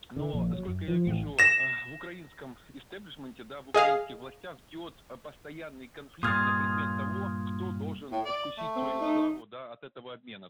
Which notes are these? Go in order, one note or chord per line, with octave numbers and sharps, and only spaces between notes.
D3
A#1
F#3
F#2
F3
A1
A#6 E7
G#4 D#5 F5
G2 A#2 C6 D#6 F6 G#6 A6
A2
D5
A3
C4
D#4